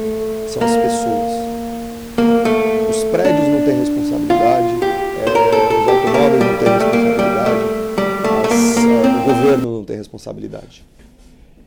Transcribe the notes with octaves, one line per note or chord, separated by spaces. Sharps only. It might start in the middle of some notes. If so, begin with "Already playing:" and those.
Already playing: A3
A#3
A#3
A3
D4
F4
G4
C5
A#4
A4
A4
G4
A3
A#3
G3
G3
A3
A#3
G3
A3
G3
A3
A3
A#3
A#3
C4
C4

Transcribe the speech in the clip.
são as pessoas. Os prédios não têm responsabilidade, é, os automóveis não têm responsabilidade, as, é, o governo não tem responsabilidade.